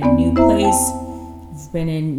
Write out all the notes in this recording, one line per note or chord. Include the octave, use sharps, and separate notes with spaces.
E2 B3 C4 D5
E4 C5 E5 A#5
G5 A5